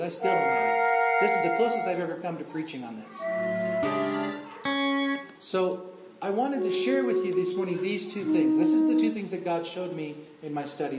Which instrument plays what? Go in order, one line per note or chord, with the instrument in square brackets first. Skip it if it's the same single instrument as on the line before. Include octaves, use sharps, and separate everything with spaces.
[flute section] A#4 F5 F#5
[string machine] A2 F#3 F4 [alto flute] E5
[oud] C#3 G#3 G4 [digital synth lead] D4 [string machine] F6 A6 B6
[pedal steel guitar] C#4
[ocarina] F#4
D#4